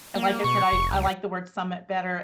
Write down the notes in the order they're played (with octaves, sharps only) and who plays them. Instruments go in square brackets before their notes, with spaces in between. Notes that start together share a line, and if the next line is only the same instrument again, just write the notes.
[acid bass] A#3
[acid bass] B2 [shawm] C#6
[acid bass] F1
C#2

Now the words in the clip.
like I said, I, I like the word summit better.